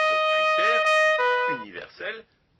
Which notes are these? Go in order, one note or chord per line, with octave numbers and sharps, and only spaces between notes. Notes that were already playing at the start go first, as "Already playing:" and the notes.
Already playing: D#5
D#5
B4